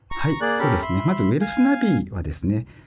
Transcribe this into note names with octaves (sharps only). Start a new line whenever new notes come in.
A#5 C#6
A#3 G#4 D5 F#6
C#4 G4 A4 A#4 B5
E5 B5 C6
F5 G#5